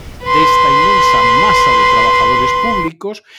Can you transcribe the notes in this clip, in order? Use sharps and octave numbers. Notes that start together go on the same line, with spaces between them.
B4 C6